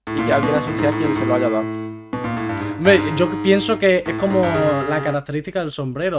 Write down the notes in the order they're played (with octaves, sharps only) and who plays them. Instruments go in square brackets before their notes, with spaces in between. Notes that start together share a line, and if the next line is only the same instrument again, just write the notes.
[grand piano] A2
A#2
A#2
B2
B2
A2
G#2
A2
G#2
A2
B2
A#2
A2
G2
G#2
G2
G#2
A2
A2
G#2
G2
C#3